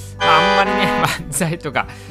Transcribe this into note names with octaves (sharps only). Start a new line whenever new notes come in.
G#4 B4 D5 G5 G6
G#3 B3